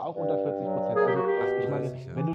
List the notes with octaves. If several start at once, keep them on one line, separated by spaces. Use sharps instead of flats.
G2
F#3
A#3 G#4
G4
F#4
G4
B2
C3
E3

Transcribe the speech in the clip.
auch unter 40 Prozent. Also ich meine, 38, ja. wenn du